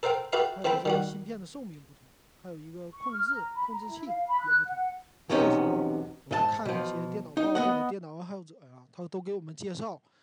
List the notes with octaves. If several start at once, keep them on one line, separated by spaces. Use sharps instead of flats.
A4 A#4 C5 F5 G5
F#4 G4 A4 B4 E5 F5
E3 C4 A4 G5 B5
D#3 G3 F#4
C#6
F6
A#5
B5
A#5
E4
F5
B5
F#6
F#5
B1 E2 C3 B3 C#4 D#4
G#2 D#5 A5
B2 F3
D#4
B3 D#5 F#5